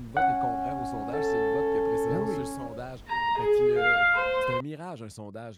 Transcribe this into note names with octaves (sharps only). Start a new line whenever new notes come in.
C#4 F#5
A4
A#5
G#4
F5
C5